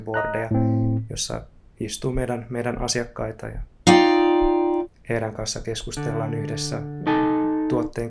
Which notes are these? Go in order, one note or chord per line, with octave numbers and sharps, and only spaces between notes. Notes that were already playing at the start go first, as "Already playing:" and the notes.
D#5 A#5 F#6
A2 C4
D#4 F4 D5 G5
D3
D#4 A4 G#5 A5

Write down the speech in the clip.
Boardeja, jossa istuu meidän, meidän asiakkaita ja heidän kanssa keskustellaan yhdessä tuotteen